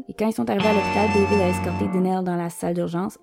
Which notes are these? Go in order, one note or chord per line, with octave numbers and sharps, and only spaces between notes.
F#2 D#3 F3 F#3 A#3 D4 A5